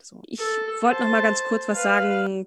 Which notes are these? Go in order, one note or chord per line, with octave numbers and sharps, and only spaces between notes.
A4
C5 A5
B4 F5